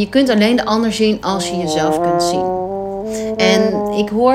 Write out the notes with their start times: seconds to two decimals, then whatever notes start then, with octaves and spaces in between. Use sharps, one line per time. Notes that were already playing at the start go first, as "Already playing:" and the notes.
0.24 G#3
0.59 A3
1.29 F3
1.64 D#3
1.98 F3
2.33 F#3
2.68 G3
3.03 A3
3.37 A3
3.72 G#3